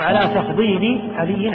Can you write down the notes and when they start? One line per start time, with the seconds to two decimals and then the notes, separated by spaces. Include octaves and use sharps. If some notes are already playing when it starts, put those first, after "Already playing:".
0.09 A#2 G#3 D#5 G5
0.67 A#2 G#3
1.25 A#2 G#3